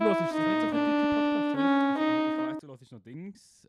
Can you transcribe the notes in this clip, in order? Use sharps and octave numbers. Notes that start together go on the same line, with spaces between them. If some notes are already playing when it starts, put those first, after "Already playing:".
Already playing: E4
D#4
D4
C#4
D#4